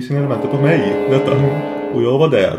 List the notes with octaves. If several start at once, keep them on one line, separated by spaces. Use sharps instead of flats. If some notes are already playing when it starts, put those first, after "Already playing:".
E2 G#2 G#3 A3 C4 D4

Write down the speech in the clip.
signalementet på mig detta. Mm. Och jag var där